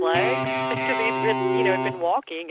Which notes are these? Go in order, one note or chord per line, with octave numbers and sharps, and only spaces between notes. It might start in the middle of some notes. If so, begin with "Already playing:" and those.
Already playing: F#4
C3
C3
C3
F#4